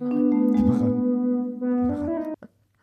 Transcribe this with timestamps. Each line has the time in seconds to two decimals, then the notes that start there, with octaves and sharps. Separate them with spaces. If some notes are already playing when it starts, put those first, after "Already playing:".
Already playing: B3
0.11 D4
0.32 A3
0.54 G#3
1.61 B3
1.89 D4
2.08 E4
2.17 D#4